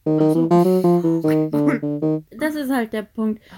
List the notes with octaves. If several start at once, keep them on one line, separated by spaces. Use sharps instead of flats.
D#3
D#3
E3
F3
F#3
F3
E3
D#3
D3
D3
D#3